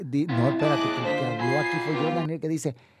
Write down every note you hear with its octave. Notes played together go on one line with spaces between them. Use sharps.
F2 B3 E4 F4
D#2 G#4 D#5 A5 D6 F#6
D3 F4 C5 B6
F#3 F4 G#5 B5 C7
B3 F4 G4